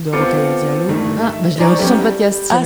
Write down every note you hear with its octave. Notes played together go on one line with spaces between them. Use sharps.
B3 C4 F4 A4 D6 C#7
G2 D#3 E3 A3
E5
D#4 C5 D5 G#5 A#5 C#6
B3 C#4 E4 G4 A4
G3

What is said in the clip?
de Rokaya Diallo. Ah, bah, je l'ai reçu sur le podcast, si ah,